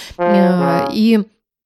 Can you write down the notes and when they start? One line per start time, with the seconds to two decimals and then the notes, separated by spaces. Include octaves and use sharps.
0.19 F3
0.60 C#3